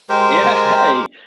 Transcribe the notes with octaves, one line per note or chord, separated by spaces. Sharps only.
G#3 G4 A#4 C5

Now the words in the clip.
yeah.